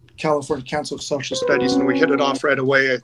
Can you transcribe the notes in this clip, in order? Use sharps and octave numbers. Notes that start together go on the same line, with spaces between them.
C5
B4
F#4
C4
C#4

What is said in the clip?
California Council of Social Studies, and we hit it off right away.